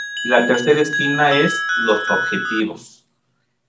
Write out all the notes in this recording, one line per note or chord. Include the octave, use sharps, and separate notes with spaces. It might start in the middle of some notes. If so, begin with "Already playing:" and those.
Already playing: G#6
F#7
F#7
G#6
E6
F#6
F#6
D#6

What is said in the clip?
y la tercera esquina es los objetivos.